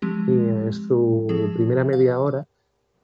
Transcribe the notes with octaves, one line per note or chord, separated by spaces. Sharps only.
F3 G#3 C4 G4
F3 C4 G#4
F5